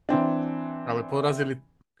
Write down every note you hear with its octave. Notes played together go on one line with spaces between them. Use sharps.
E3 C4 D4